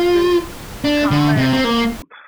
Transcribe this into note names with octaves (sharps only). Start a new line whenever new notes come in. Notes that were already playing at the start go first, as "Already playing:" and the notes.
Already playing: F4
D4
D3
C3
C4
A#3